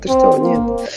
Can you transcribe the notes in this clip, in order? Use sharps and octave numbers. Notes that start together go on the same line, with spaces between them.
C4
A#3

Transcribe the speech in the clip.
Ты что, нет.